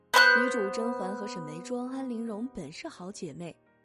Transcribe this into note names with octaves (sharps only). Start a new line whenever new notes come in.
B3 C5 A#5 F#6